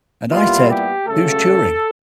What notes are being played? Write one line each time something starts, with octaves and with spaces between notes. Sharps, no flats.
A#2 G3 B3 E4 F4
G4
C#2 C#3 F#3 A3 A4